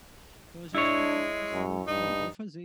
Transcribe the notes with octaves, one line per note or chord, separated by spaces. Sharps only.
G#3 D4 E4 C#5
F#2
G2 D#4